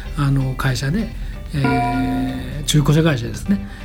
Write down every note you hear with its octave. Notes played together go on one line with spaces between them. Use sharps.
C4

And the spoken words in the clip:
あの会社で、えー、中古車会社ですね。